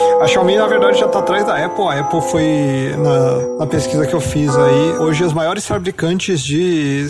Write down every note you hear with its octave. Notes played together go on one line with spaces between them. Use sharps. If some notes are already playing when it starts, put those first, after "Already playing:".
Already playing: G#2 E3 E4 G#4
A3 C4
B3 D4
C4 E4
D4 F4
E4 G#4
F4 A4
E4 G#4
E4 G#4
F4
C4 E4
B2
C4 E4
B3 D4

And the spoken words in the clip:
A Xiaomi, na verdade, já tá atrás da Apple. A Apple foi, na, na pesquisa que eu fiz aí, hoje os maiores fabricantes de